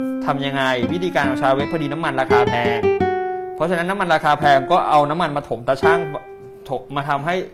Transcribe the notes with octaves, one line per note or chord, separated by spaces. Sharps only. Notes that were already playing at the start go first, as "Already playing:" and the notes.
Already playing: C4
C4
C#4
D4
E4
G#4
A4
G#4
G4
F#4
F4
G4